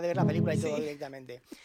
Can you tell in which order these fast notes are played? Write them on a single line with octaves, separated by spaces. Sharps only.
C3 E3 G#3 G#2